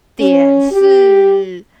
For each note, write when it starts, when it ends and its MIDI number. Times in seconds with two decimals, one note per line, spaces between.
0.20 0.68 61
0.72 1.40 67